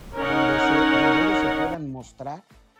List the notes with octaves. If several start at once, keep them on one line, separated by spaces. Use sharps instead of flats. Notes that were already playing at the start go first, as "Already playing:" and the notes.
C#4 D#4 A#4 C#5 F#5